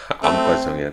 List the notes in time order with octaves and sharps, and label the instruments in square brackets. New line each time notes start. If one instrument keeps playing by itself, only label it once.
[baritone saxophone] A3 [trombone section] C4